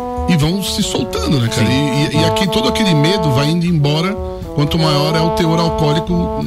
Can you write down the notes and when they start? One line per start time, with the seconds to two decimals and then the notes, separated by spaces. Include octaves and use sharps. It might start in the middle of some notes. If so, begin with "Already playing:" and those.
Already playing: B3
0.49 A3
0.81 F#3
1.48 A3
2.14 A3
2.46 A3
3.79 F#3
4.44 E3
4.78 F#3
5.10 A3
5.43 A3
6.10 A3